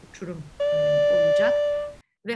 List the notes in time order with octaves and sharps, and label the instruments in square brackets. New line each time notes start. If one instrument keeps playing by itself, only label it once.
[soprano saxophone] D5